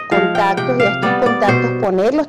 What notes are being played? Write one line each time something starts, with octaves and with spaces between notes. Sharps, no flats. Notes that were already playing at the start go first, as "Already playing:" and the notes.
Already playing: D#5
F3 G#3 F5
G5
C3 G5
F5
G3 B3 D5
D5
B2 C5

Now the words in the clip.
contactos y a estos contactos ponerlos